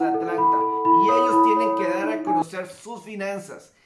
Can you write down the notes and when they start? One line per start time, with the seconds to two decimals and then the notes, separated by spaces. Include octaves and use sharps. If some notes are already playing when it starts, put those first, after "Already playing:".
Already playing: E4 F#5
0.14 A4
0.38 A4 B5
0.61 A4
0.85 E4 B5
1.09 C#5 D#6
1.32 E4 B5
1.56 C#5
1.79 C#5
2.03 D#4
2.27 D#4 G#5